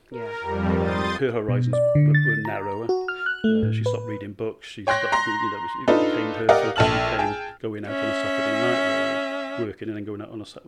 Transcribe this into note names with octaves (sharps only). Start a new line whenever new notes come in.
A#4
F2 G3
C6 D#6 G6 A6
B2
D5
D3
A6
A#5
F#4
F6
F#6
A3
A2
B4
C#5 G5 C6 F#6 A#6
A#5 C6 A#6
D4 D#4 F4 A4 B4
G4 A#4 D5 D#5 F5 F#5
A#1 A4 A5 F6 F#7
G#4 G5 A5
C#4 E5